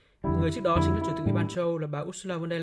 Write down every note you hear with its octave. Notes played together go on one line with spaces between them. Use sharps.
F2 D3 G3 E4
F2 D3 G3 E4
E4
A2 G3 D4